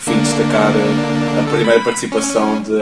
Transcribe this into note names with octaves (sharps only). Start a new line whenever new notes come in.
D3 A#3 D4
D3 A4
B5
C#4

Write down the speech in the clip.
fim, destacar a primeira participação de